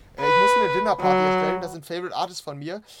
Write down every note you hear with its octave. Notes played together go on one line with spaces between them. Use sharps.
B4
F#3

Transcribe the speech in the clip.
Äh, ich musste eine Dinnerparty erstellen, das sind Favorite Artists von mir.